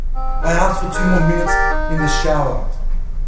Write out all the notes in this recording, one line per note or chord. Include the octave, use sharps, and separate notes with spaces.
C4
D#4 G#4 B4
C4
D#4 G#4 B4
D#4
G4 A#4 D5
D#4
G4 A#4 D5
F4